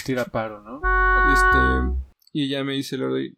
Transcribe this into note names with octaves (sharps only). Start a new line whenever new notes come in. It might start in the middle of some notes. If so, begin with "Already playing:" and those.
F#1 F#4
C2